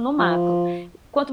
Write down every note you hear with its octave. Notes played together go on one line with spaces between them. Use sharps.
F3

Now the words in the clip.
no macro. Quanto